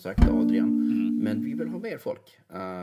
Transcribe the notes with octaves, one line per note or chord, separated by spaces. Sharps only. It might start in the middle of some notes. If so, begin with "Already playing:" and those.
A#3 D4